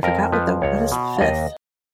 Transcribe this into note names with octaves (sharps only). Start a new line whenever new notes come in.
F2 A#4
F3 B4
C#2 C#5
B2
F5
D#2 D#5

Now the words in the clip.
forgot what the what is the fifth.